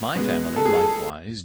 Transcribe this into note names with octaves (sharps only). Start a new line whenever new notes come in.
B2 G#3 B3
A4
G#4
A4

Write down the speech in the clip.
my family likewise